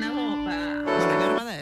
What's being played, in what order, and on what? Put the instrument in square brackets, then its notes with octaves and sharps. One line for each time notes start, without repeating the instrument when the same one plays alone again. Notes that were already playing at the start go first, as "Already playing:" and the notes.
Already playing: [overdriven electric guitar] D4
[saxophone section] F#2 F#3 B3 E4 A4